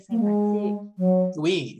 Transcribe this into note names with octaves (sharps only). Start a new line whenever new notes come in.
A#3
G#3
F#3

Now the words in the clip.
sympathique. Oui,